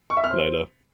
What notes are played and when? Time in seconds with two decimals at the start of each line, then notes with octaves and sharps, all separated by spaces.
0.10 C#6
0.17 E5
0.24 F6
0.31 C5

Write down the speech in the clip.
Leider.